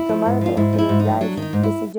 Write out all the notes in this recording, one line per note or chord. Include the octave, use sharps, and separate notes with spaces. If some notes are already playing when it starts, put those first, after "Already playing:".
Already playing: E4
F3
G#2
F3 F4
G#2 E4
F3
E4
G#2
D#4
F3
F#3 D4
D#3 D#4
G#2
E4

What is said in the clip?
tomada pela curiosidade, decidi